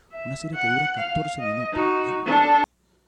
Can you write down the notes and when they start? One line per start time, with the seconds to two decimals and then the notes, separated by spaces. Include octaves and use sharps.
0.12 E5
0.53 F#5
0.97 F5
1.39 D#5
1.72 D#4 F#4
2.25 D4 A4